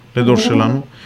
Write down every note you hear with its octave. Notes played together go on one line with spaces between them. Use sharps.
B3
G#3
A3
B3
C#4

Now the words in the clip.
לדור שלנו,